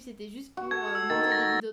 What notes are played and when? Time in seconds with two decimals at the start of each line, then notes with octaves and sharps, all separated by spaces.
0.57 F#4
0.71 A4 G#6
0.95 E6
1.10 D#3 A6
1.32 A#6